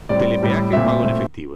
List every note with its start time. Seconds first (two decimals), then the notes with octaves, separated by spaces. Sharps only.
0.09 A2 G3 C4 D5
0.40 A2 G3 C4
0.73 A#2 A3 C4 E5
1.04 A#2 A3 C4